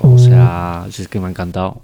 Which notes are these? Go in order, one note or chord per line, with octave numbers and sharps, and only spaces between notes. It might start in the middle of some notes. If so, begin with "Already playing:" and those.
B2